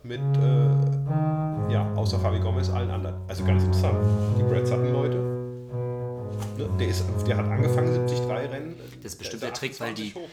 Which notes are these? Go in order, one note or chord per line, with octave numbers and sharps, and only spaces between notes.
C#3
D#3
G#2
F#2
F#2
G#2
B2
B2
G#2
F#2
G#2
B2